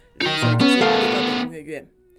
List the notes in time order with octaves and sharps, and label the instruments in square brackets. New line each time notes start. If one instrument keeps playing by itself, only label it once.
[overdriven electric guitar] D#4 G5
[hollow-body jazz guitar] A#2
[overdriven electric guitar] B3 [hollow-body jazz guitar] C#4
[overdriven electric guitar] A3 B3 [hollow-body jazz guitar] A4 F5